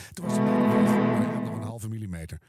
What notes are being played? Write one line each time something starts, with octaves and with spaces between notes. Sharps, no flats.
B2 E3 G#3 A3